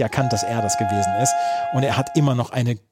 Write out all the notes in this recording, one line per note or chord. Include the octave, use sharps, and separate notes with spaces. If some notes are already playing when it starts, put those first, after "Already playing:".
F5 G#5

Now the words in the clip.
erkannt, dass er das gewesen ist. Und er hat immer noch eine